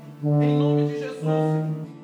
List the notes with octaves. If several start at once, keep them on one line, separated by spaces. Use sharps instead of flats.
D3
D#3